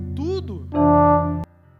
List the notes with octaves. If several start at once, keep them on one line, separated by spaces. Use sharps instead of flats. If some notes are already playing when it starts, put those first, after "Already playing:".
Already playing: F2 C#3 F#3 B3
F2 C3 E3 D4